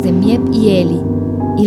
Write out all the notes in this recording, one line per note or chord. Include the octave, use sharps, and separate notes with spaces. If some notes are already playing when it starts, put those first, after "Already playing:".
Already playing: G1 C3
F2
D#3
G1
C3 G#5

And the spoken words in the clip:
de Miep y Eli. Y